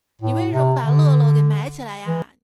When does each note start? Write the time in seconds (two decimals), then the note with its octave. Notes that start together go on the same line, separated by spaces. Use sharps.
0.22 A2
0.52 C3
0.83 D3
2.07 E3